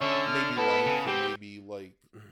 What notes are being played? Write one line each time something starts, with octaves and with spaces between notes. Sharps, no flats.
D3 C#4 E5
F6
B3 E4 A4
C#3
C4 G4